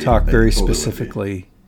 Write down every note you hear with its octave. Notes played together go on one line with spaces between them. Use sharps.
D1